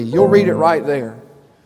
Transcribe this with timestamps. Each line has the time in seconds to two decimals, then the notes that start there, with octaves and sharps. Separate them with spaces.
0.13 B4
0.18 A2 E3 G#3 C5